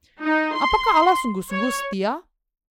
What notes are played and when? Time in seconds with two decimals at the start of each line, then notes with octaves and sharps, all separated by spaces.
0.22 D#4
0.55 C6
1.52 C#5